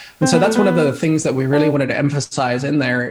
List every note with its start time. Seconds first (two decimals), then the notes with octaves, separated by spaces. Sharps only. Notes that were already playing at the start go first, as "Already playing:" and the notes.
0.22 C4
0.33 B3
0.44 A3
0.55 B3
1.53 D4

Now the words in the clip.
And so that's one of the things that we really wanted to emphasize in there